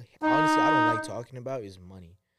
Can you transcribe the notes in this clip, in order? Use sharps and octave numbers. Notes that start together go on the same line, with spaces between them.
D#4